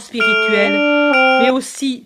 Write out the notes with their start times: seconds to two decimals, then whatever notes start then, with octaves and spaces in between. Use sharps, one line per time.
0.20 A3 F6 D7 F7
0.67 D4
1.13 C4 F6 D7 F7